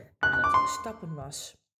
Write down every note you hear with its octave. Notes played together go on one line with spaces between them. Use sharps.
F#6
F#6
D6
C6